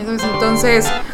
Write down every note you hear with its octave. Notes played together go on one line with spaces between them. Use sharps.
G3 C5 C6
D3 G4 D5 C#6
B3 G#4 E5 F5 A5